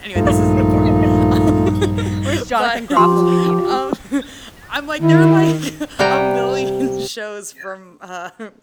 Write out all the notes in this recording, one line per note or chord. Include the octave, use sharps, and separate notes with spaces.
A#1 G2 A3 D#4 F4
F3 F4 G4 C6
D#3 E4
C3 G3 F#5 G5 A#5